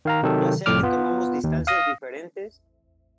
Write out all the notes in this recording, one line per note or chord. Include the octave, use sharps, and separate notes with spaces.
D#3 F5 A#5
C3 D#3 F#3 A4
C2 F2 A2 D6 F6
B3 F4
D#2
F5 D#6 A#6